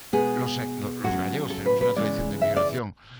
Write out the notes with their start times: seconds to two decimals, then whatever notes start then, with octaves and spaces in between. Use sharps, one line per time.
0.13 B2 G#3 B3 G#4
1.04 C#3 F#3 A3 F#4
1.50 A4
1.66 B4
1.81 B4
1.96 C#3 E3 G#3 B3 D5
2.42 E5
2.56 D5